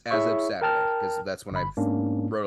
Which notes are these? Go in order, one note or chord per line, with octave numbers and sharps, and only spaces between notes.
E4 G#4 C#5 E5 C#6
A#4 G5 A5 F6
G1 B5
G#2 A#3 B3 C#4 D4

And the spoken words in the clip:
as of Saturday because that's when I wrote